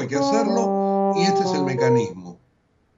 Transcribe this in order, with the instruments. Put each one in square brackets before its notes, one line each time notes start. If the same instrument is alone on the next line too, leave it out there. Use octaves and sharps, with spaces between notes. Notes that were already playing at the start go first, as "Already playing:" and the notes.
[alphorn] C#4
G3
G4
F#3
A#4